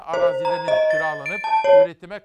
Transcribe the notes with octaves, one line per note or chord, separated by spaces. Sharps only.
C5
A#5
D#5
A6
D7
A5
C#5